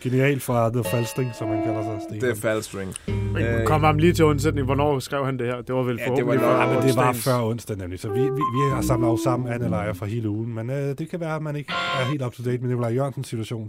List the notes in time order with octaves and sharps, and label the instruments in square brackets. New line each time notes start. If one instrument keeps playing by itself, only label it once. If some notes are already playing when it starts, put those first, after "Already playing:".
[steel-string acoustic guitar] C#5 D#5 A5
[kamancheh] E4 F5
[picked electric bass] B1 G#2 G3
[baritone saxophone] A2 [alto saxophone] E4
[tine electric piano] G4
C6
C6
B1
E4
B2
F2
[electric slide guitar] F#3 F5 [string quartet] C5 C#5 C6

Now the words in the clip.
Genial fra The Falstring, som han kalder sig. Stefan. Det er faldstring. Men Øh, kom ham lige til undsætning. Hvornår skrev han det her? Det var vel Ja, det var forhåbentlig nok- før Ja, men det var før onsdag nemlig, så vi, vi, vi har samlet jo sammen analejer fra hele ugen, men øh, det kan være, at man ikke er helt up to date med Nikolaj Jørgensens situation,